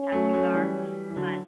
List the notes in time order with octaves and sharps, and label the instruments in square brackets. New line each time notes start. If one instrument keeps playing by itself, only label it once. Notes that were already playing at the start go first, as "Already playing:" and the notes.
Already playing: [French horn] C#4
[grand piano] F#3 A3
F#3 A3
E3 G3
E3
D3 F#3